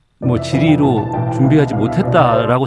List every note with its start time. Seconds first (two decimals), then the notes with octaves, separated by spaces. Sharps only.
0.22 F1 F2 E3 D5
0.37 E5
0.52 F1 F2 E3 F5
0.67 G5
0.83 B1 A2 E3 A5
0.98 A5
1.13 B1 A2 E3 G5
1.28 G5
1.43 C2 B2 F5
1.73 C2 B2 F5
1.88 E5
2.03 C2 B2 D5
2.18 D5
2.33 C5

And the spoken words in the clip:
뭐 질의로 준비하지 못했다라고